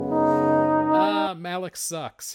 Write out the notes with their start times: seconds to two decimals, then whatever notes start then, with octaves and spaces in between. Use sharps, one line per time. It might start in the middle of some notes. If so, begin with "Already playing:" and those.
Already playing: F#2 C#3 G#3 B3
0.11 D#4